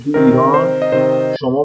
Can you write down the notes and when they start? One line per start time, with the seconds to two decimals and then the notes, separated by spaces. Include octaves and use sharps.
0.14 C3 D#3 C4 A#4
0.54 C5
0.82 D#5
0.92 C3 D#3 C4 C5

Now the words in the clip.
تو ایران. شما